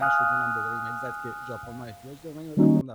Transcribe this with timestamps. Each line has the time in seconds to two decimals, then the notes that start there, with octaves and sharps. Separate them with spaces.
0.01 F5 G#5 D#6 F6 F#6
2.57 D#3 G3 A#3 C#4 D#4 F#4